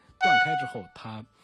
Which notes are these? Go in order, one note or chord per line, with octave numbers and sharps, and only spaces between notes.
F#5